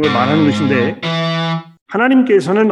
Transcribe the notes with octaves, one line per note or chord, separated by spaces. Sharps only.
G#2
E3